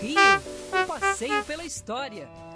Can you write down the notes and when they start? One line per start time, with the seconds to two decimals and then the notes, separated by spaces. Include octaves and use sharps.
0.17 G4
0.74 F#4
1.02 G4
1.30 G#4